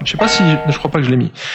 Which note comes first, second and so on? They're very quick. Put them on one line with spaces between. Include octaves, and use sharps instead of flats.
D#5 A5 A#4 F#5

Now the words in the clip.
Je sais pas si, je crois pas que je l'ai mis.